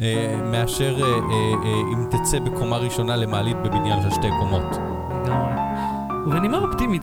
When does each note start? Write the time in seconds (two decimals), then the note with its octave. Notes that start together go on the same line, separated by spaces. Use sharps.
0.14 C#3
0.33 F#3
0.54 B2
0.73 B2
0.94 F1
1.02 D6
1.12 E2 C#6
1.23 C6
1.33 B2 B5
1.53 E2 C#6
1.73 B2 C6
1.93 B2
2.13 E2 A#5
2.33 B2
2.52 F#3
2.72 B2
2.92 B2
3.12 F#3
3.31 E2
3.51 F#3
3.72 D#3 A5
3.91 E1 G#5
4.11 E1 A5
4.31 D#2 A#5
4.51 F#3
4.71 E1
4.91 E1
5.10 F#3
5.31 C#2 A#5
5.51 C#2
5.57 A5
5.70 G#3
5.78 A#5
5.83 A5
5.90 C#2
6.10 B2 D6
6.30 C#2 E6
6.37 D#6
6.50 B2
6.64 D6
6.71 C#2
6.79 C6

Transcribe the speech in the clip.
אה, מאשר אה, אה, אה, אם תצא בקומה ראשונה למעלית בבניין של שתי קומות. לגמרי. ובנימה אופטימית